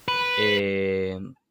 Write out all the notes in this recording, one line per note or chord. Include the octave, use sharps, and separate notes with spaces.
B4